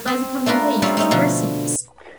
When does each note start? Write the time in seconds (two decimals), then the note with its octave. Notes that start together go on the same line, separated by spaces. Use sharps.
0.07 C4
0.46 A3 D4 F4 A#4 B4
0.82 G3 A3 A#3 C4 C#4 F4
0.97 A3 C#4 D#4
1.11 B2 D3 F3